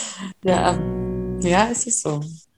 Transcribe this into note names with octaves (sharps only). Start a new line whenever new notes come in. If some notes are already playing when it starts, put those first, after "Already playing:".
A#1 B2 F#3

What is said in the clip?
ja, ja, es ist so.